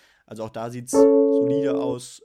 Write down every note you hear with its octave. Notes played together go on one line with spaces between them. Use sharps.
C#4 A4 C#5